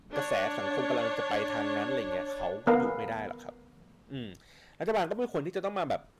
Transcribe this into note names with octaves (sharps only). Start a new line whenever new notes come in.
D4 C#5
B3 A#4 F5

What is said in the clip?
กระแสสังคมกำลังจะไปทางนั้นอะไรเงี้ยเขาก็อยู่ไม่ได้หรอกครับอืมรัฐบาลก็ไม่ควรที่จะต้องมาแบบ